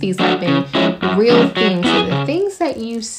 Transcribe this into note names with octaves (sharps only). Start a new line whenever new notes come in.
F#3 A3 D4 F#4
C#3
F3 G#3 C#4 E4
F#2
D3 F3 G#3 C#4
F#3
B3 E4 G#4
C#3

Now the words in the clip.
These have been real things. So the things that you